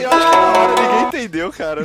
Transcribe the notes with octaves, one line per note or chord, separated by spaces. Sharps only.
E4
F#3
F#3
B3